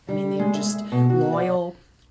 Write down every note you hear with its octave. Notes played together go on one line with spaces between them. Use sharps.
G3
G#3
E5
B2
F#4
D5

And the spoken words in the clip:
I mean they are just loyal.